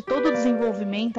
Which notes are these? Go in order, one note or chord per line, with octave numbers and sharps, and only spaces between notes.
G4
B4
D5
A#3